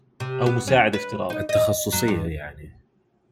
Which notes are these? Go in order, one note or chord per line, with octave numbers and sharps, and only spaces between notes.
C3
B3
C#4
B4
D#4
D#5
F#3
G2